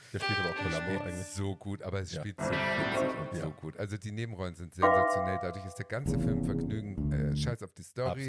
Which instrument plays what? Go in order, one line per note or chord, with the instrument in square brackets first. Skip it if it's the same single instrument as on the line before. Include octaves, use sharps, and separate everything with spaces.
[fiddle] G4
D4
[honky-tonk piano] G1 C2 F2
[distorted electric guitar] G3
[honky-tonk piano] C2 A2 F#3
C4 D#4 C#6
[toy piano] B4 E5 F5 G5 C6 D6
[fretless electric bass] F1 E2 C#3
D2